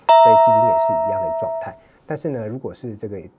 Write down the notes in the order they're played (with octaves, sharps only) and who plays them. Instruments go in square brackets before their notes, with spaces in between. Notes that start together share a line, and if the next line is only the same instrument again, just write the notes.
[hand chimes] E5 A#5